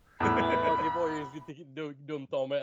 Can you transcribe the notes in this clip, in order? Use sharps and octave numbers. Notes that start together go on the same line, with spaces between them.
E2 A2 B5